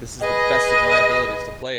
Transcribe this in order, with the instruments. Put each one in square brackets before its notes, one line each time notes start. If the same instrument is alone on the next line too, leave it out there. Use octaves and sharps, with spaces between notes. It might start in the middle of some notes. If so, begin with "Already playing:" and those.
[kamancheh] G#4 B4 [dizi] D#5